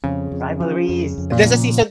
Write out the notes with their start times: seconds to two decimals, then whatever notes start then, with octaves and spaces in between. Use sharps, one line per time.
0.04 F2 C#3
0.32 F2
0.60 F3
0.89 F2
1.18 F2
1.32 A#2
1.45 F3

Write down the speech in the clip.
rivalries. Dahil sa season